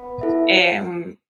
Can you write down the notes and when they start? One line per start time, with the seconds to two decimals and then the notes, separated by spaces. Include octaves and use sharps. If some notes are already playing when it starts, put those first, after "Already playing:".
Already playing: B3
0.21 E4 A4 E5